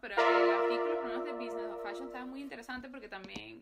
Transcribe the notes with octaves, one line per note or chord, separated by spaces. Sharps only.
F4 A#4 D5 E5